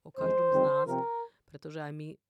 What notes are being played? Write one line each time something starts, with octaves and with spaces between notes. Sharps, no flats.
F2 C#3 G#3 C5
F2 D#3 G3 C4
C3 F3 C4 A#4